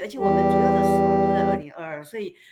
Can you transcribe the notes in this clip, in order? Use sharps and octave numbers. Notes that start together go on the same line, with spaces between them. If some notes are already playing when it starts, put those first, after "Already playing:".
E2 G3 G4